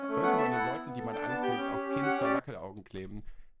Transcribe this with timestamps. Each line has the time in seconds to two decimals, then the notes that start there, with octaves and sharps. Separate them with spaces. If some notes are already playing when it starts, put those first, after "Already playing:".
Already playing: C#4
0.08 A3
0.23 B3 F#5
0.37 A4 E5
0.52 E4 F#5
0.68 B3
0.84 B3
0.98 A4
1.13 D4 G5
1.28 B3 A5
1.42 G4 G5
1.57 C#4
1.73 G4
1.88 C#4
2.02 G4 F#5
2.18 C#4
2.24 D5